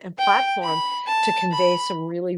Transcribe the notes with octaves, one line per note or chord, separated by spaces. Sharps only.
G5
B5
A5
B5